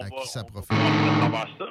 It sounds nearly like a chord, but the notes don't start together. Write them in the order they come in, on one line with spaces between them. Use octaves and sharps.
A2 D#3 D3